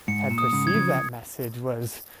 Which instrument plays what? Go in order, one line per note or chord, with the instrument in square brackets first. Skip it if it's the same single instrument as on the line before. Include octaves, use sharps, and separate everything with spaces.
[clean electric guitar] G#2 [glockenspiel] C#7
[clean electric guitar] A#2
[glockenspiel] D#6
[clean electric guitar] G#2 C#3
[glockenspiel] G#6
[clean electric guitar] C#3 F3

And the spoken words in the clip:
had perceived that message was